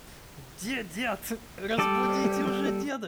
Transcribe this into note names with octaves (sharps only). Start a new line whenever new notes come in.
G3 A4 D5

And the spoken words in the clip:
где дед? Разбудите уже деда!